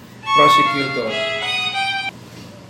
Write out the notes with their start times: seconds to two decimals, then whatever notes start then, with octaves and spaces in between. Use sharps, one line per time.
0.23 A5 C#6
0.66 F5
1.07 G#4 E5
1.40 F#5 D#6
1.73 G5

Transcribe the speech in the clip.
prosecutor,